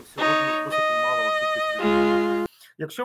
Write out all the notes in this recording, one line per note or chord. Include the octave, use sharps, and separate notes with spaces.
D#4 C#5
D#5
G#3 F4